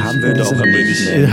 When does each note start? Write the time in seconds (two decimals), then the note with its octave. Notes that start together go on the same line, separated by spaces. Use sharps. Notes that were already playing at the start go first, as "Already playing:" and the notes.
Already playing: E3 G#6
0.24 G3 A#3 C#4 E4
0.64 E3 A#6